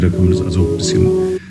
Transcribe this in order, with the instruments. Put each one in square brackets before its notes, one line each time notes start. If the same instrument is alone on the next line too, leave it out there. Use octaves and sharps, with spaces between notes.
[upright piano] E2 [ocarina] F#4
[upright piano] C#3
[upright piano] E3 [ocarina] G#4
[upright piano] E2 [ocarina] F#4
[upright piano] F#3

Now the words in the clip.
Da kann man das also ein bisschen